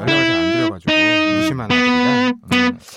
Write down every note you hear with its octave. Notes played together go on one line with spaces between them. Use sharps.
E4
D#4
B3
B3